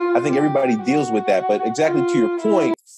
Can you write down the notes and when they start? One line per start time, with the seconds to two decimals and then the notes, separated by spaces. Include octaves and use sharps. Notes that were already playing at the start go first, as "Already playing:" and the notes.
Already playing: F4
0.27 G4
0.81 F#4
1.86 F4
2.40 E4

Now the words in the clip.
I think everybody deals with that. But exactly to your point,